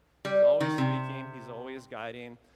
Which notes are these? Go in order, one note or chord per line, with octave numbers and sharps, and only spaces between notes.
G3
D#3
C3